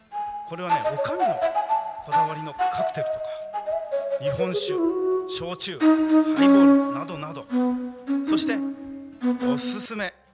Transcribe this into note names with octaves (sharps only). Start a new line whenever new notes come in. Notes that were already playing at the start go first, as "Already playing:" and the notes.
G#5
A5
D#5
C#5
F#5
E5
E5
G#5
A5
A5
F#5
E5
D#5
G#5
D#5
E5
C#5
C#5
C#5
B4
G#4
F#4
E4
F#4
D#4
D#4
C#4
B3
C#4
D#4
C#4
B3
B3